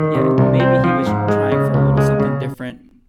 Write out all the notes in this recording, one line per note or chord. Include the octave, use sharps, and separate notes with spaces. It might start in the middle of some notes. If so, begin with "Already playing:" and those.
Already playing: D#3
C3
C2
C4
F3
G#2
G#3
C#3
C#2
G#3
C#3